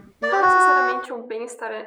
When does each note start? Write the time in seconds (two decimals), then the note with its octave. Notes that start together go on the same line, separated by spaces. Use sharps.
0.23 D5
0.32 G4
0.42 F#4